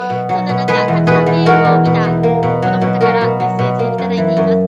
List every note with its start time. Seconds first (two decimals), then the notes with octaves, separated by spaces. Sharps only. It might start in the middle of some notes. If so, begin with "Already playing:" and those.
Already playing: F#3 B3
0.10 B2
0.29 F#3
0.49 B2
0.68 G#3 G#4 B4
0.88 E2
1.07 B2 G#4 B4
1.26 E2
1.45 G#3 F#4 A#4
1.65 E2
1.85 B2
2.05 E2
2.23 A#3
2.43 B2
2.62 F#3
2.81 B2
3.01 A#3 F#4 A#4
3.21 B2
3.40 F#3
3.59 B2
3.79 A#3
3.98 F#2
4.17 E3
4.37 F#2